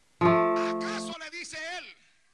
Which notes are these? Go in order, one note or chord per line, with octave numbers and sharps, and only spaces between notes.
F3 A3